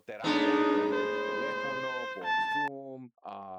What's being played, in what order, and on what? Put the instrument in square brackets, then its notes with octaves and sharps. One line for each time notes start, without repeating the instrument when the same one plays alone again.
[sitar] A2 G#3 B3 [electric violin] D4 D#4
[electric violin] C5
A5